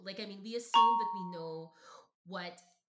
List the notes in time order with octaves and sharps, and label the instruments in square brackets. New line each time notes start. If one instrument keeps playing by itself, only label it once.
[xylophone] A#5 C#6